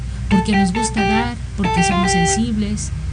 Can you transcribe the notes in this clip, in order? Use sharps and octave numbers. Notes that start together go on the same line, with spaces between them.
A4
G4
A4
G4
A4
G4
F4
G4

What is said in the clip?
Porque nos gusta dar, porque somos sensibles.